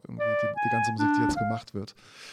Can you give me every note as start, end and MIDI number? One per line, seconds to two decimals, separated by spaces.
0.19 0.50 74
0.57 0.91 80
0.99 1.31 62
1.36 1.56 77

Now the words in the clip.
Irgendwie die, die ganze Musik, die jetzt gemacht wird.